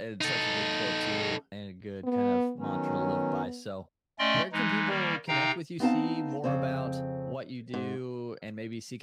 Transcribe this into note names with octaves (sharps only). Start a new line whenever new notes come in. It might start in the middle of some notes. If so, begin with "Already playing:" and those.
D#4 A4
B3
D#3 F#3 B3 C#4
A3 C#4 D5 D#5 G5 C6
E3 G#3 D#4
D#3 G3 A#3
C3 D#4 F5 G5 A#5
B3 C4 D#4 F5 A5
F2 C#3 C4
G#2